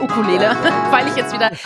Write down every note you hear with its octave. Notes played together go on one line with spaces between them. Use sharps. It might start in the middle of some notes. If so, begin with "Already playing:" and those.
Already playing: C#3 E5
G#3 C#4 G#4
F#4
C#3 E4
F#4
E4
G#3 C#4 F#4
F#4
C#3 E4
F#4
G#3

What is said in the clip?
Ukulele, ja, ja, ja, weil ich jetzt wieder